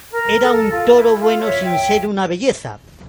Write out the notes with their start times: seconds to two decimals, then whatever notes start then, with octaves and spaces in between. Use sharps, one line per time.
0.11 A#4
0.41 A4
0.72 F4
0.96 E4
1.19 F4
1.42 C#5 E5
1.65 E5 G5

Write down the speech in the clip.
era un toro bueno sin ser una belleza.